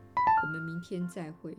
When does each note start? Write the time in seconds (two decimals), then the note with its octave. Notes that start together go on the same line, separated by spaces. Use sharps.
0.17 B5
0.27 A5
0.37 F6